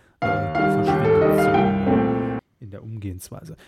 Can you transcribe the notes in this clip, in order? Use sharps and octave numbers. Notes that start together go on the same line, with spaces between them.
D#2 F5
D#3 G3 F5
D#2 G4
A4
D#3 G3 D#5
F5
C2 G5
A#2 A3 C4